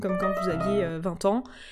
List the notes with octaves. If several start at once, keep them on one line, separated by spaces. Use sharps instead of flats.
D5
D#5
E5
C2 F5
D#5
E5